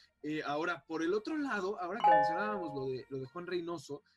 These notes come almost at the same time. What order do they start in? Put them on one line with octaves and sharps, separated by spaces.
C6 G#5 C5 D#5